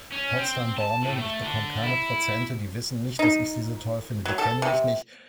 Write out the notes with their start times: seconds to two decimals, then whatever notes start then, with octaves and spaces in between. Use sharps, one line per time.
0.12 C#4
0.38 C4
0.78 A5
1.03 A2
1.16 A3
1.42 D3
1.83 E4
3.19 D#4
4.25 F#3
4.38 A4
4.62 C3